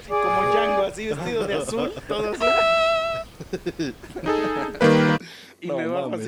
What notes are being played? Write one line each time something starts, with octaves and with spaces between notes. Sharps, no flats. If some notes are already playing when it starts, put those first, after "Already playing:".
G#4 D5
E5
D#4 G#4 A4
D#3 G3 A#3 B4